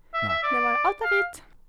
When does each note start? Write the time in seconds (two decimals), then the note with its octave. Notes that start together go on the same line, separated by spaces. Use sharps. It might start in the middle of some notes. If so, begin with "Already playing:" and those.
0.14 E5
0.29 E5
0.43 D5
1.03 F5